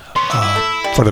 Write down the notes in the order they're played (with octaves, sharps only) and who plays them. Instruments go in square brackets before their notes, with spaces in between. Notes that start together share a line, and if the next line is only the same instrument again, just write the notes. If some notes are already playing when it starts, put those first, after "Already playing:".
[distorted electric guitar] B3 C#4 [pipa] C6
[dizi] E6
[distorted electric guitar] E4
[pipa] A3
G3